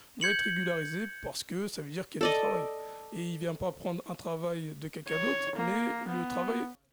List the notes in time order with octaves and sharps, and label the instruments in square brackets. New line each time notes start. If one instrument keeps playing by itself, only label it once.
[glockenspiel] G6 G#6 C#7 F#7
[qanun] A4 D5 D#5
[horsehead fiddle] C#5
A#3
B3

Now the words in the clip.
doit être régularisé parce que ça veut dire qu'il y a du travail. Et il ne vient pas prendre un travail de quelqu'un d'autre, mais le travail